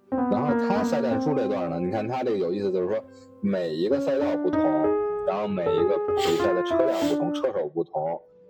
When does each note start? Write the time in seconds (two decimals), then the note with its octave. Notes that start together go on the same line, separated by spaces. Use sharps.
0.12 C4
0.18 B3
0.48 A#3
0.76 B3
0.80 A#3
1.11 C4
3.91 C#4
4.21 D4
4.53 D#4
4.84 G#4
5.66 A4
5.78 G#4
6.08 G#4
6.17 G4
6.25 G#4
6.40 F4
6.71 E4
7.02 D4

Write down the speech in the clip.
然后他下战书这段呢，你看他这个有意思，就是说每一个赛道不同，然后每一个比赛的车辆不同，车手不同，